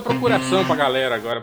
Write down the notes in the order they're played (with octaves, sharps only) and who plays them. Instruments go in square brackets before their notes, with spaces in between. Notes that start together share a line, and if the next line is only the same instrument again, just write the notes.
[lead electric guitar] C3
C3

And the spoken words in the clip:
procuração pra galera agora.